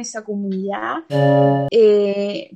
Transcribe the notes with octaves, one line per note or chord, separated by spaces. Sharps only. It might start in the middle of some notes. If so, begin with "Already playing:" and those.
C#3 D5